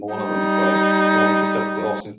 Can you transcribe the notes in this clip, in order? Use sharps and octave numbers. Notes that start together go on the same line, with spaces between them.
G3 D#4